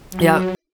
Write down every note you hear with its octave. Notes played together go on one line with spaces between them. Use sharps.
F#3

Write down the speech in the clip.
Ja,